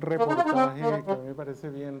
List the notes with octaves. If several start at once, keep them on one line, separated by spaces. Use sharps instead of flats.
A#3
D#4
F4
D#4
C4
A#3
G#3
G3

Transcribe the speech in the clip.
reportaje que a mí me parece bien